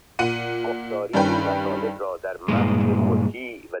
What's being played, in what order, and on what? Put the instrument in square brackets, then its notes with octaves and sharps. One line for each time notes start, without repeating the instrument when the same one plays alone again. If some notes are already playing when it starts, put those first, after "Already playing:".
[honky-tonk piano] A#2 F#5 D#7
G2 D#3 G3 C#4 B4 G5
[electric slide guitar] G2 A#2 G#3